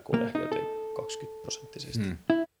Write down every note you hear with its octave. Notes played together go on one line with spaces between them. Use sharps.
A#3
D#4
A4
E4